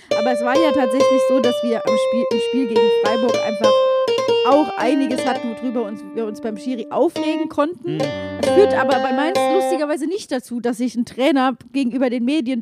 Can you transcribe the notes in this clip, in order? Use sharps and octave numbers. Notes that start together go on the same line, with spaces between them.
D5
C5
C5
D5
C5
A#4
A#4
C5
C5
D5
C5
A#4
C5
A#4
G4
D#4
D#4
D4
C4
D4
D#4
C4
D4
D4
C4
C4
C4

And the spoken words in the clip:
Aber es war ja tatsächlich so, dass wir am Spiel, im Spiel gegen Freiburg einfach auch einiges hatten, worüber uns, wir uns beim Schiri aufregen konnten. Das führt aber bei Mainz lustigerweise nicht dazu, dass sich ein Trainer gegenüber den Medien